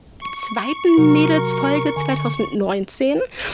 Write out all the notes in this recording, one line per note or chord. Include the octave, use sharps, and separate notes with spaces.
C#6
C3 F#3 A#4
D3 G#5